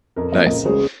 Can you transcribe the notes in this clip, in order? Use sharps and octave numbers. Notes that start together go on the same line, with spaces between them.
F2 A#4
F3 A#3 A#4 D#5
C#2 A#4
C#3 G#3 G#4 C#5